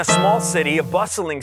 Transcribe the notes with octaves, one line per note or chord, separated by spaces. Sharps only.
D#3 F3 E5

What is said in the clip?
a small city, a bustling